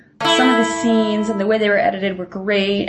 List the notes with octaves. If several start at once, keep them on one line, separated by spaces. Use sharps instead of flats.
A3 E4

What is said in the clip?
Some of the scenes and the way they were edited were great.